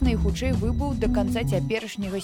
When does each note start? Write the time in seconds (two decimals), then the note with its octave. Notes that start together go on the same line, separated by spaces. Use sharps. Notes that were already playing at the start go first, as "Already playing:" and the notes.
0.02 C#2 D#3 E3
0.45 F2 A2
0.63 E1 D2
0.86 B2
1.06 F#1 B3
1.43 C#3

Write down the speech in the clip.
найхутчэй выбыў да канца цяперашняга